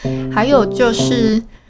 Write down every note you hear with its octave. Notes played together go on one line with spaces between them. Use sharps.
C3
G3
C3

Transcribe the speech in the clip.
还有就是，